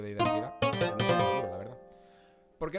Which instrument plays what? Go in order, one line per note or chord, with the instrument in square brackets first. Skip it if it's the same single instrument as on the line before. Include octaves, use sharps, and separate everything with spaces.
[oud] F4
D#4
C#4
G3
F3
G3
F3
G3